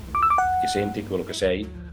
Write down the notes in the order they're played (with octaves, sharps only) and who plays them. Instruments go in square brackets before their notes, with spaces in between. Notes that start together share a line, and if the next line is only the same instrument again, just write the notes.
[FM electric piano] D6
E6
D6
F#5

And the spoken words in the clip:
che senti, quello che sei,